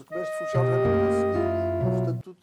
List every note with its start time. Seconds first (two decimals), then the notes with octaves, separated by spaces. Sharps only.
0.12 D#5
0.54 B2 G4
0.85 F#2 A3 A#3
1.34 E4 F4
1.81 B2 F#3